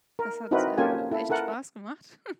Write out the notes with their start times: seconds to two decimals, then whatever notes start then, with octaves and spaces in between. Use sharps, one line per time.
0.19 A#4
0.51 C4 D#4 E4 F#4 A#4 B4
0.77 A#3 C#4 F4 G4 A4 G#5
1.11 E4 A4
1.29 E4 A4 A#4 F#5